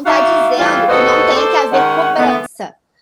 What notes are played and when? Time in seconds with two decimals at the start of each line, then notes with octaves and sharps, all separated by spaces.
0.05 D#4 F#4 D5 E5 F5
0.58 E3 G3 A3 C4 F4
0.89 D#2 B3 F#4 A4 C5 D#5
1.34 A4 C5 D5
1.71 D#3 G#3 C#4 F#5
2.17 D3 E3 A3 B3